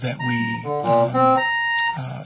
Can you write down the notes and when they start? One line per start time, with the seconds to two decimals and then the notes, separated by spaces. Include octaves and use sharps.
0.20 A#5
0.64 D3
0.82 A#2
1.13 C4
1.37 A#5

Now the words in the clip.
that we um, uh,